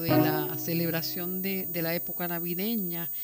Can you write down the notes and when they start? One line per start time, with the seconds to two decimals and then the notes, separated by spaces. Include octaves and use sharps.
0.09 C3 D#4 F#4